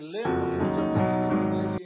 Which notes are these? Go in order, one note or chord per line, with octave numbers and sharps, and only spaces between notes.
F#1 F2 F3 F#4
D#2 C#3 F#3 D#4
D#4
B1 B2 F#3 D#4
G#1 G#2 D#3 F#3